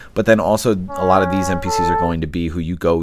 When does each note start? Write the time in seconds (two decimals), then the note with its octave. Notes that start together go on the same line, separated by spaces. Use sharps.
0.91 C#4
1.67 A4